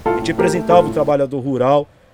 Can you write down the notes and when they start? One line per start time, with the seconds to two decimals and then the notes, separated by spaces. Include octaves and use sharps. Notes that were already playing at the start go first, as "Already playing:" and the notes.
0.05 A2 F4 A4
0.22 A2
0.38 A3 G4 A#4
0.55 A3
0.70 A2 F4 A4
0.87 A2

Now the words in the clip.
A gente representava o trabalhador rural,